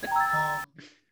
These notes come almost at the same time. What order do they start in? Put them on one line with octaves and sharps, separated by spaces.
G#6 G5 A#5 E6 A6